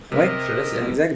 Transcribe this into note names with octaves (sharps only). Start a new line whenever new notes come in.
C3 A#4 D#5